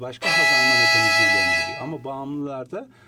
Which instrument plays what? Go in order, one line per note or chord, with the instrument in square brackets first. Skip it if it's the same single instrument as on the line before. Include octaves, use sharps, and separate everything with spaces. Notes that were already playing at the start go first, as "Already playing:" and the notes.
[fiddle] E5 G#5